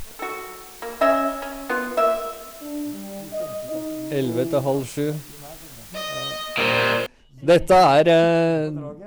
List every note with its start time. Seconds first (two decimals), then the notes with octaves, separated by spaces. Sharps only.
0.19 F#4 A4
0.82 A#3
1.01 C#4 D#5 E5 G#5
1.42 C#4
1.69 B3 F4
1.97 A#3 E5
2.61 D4
2.93 G3
3.33 D#5
3.71 D#4
4.19 E3
5.94 D#5
6.57 A#2 G3 C5